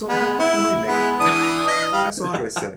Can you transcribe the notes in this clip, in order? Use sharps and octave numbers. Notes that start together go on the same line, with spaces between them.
G#3 B3
E4
G#3 B3
E3 D4 D#6
D#5
G3 F5